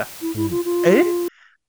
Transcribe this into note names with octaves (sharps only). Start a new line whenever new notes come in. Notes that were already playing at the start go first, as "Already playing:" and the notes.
E4
E4
F4
F4